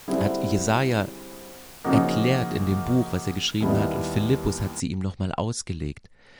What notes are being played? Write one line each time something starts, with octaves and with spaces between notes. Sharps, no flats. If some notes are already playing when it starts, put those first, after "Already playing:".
D3 G3 C4 E4 G#4
C#3 F3 A#3 D#4 F#4
D#2 D#3 G3 B3 E4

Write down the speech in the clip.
hat Jesaja erklärt in dem Buch, was er geschrieben hat, und Philippus hat sie ihm nochmal ausgelegt,